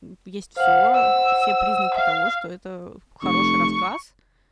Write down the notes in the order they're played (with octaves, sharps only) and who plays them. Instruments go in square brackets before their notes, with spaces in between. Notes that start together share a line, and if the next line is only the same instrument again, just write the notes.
[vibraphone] C5 F#5 [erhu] F5
[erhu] E6
F5
[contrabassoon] F1 [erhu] C#6